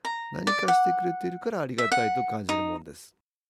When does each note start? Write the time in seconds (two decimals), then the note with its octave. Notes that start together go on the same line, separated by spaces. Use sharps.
0.05 A#5
0.47 D5
0.68 F#5
1.78 E5
1.92 F#5
2.49 D#4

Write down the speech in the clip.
何かしてくれているからありがたいと感じるもんです。